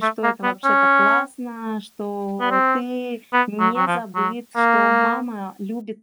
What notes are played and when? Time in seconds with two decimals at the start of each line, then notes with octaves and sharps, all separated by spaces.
0.02 A3
0.23 A#3
0.43 B3
0.64 C#4
2.40 B3
2.51 C4
3.33 B3
3.60 F#3
3.76 F#3
3.87 F3
4.15 F#3
4.56 A#3